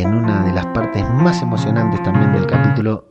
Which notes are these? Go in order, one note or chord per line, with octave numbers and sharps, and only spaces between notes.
E4
F3
C4
C4
E4
C4
F3
F3
C#3
F3
F3
C#3
A#3
C#3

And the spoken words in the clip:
en una de las partes más emocionantes también del capítulo